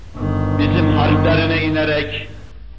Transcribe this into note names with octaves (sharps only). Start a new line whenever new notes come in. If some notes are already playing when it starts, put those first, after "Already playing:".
G1 D#3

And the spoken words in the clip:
bizim harflerine inerek,